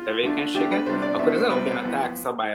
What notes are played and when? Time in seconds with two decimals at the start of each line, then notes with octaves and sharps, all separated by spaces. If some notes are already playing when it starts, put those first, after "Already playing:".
Already playing: F4
0.23 D3 A3 D4
0.54 D3 A3 D4 G4
0.71 B4
0.86 C3 G3 D4 C5
1.02 D5
1.19 B2 B3 D4 E5
1.34 C5
1.50 C3 G3 C4 B4
1.66 C5
1.82 F2 E3 B3